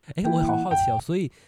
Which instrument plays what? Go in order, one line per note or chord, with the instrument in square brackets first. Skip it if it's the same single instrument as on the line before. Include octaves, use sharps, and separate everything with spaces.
[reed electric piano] E3 A#3 E4 [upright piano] G5
[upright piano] F#5
[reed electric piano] F#2 [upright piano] G5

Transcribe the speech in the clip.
哎，我好好奇哦，所以